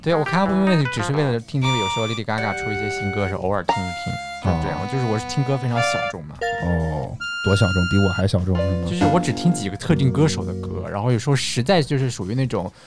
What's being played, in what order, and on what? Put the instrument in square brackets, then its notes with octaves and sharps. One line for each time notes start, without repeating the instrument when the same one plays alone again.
[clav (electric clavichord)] G#3
G4
E3
D#4
B4
F3
G2
[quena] A#5 [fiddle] D6
[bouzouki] G3 [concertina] F#5
[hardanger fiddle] F5 [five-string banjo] A#5
[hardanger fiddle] B3
[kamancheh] D5 F5
[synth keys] A#4 F5 A6
[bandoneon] F6
[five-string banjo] F4 B4 D5
[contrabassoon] G1 [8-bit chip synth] F#2 G3 D4 [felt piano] F5
[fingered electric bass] F#2 F#3 A#3